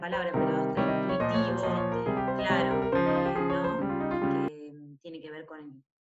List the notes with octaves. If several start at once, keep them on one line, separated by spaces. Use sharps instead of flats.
C5
C3 D#3 G3 A#4
C3 D#3 G3 C#5
D#5
C#5
A#2 F3 D#5
C#5
C5
A#2 F3 D#5
C#5
A#4
C3 G3 G#4
G4
C5
D#5
C3 G3 C#5
C5
A#4
A#4
C#3 F3 C5
D#4
F4
G4
C#3 F3 G#4
C#5
C5
C#3 G3
F4
D#4
F4
C#3 G3